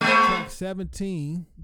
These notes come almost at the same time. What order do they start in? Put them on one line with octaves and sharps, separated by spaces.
G#3 A#3 C5